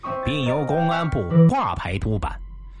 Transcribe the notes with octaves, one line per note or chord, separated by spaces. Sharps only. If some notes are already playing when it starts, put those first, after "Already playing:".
C4 E5 C#6 D#6
A6
D#5 A#5 F6 A6 D7 D#7
G5
C#6 F6 B6 C#7
E3 E4 B4 D6 A#6